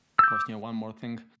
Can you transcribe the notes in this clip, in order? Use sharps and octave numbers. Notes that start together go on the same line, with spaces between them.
D6 E6 G6